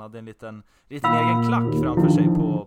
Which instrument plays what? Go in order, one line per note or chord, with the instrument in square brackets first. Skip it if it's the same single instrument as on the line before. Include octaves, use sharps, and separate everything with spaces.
[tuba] A#2 [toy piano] F5 B5 E6
[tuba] D#2
[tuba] D3 [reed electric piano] D#3 F3 [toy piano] E4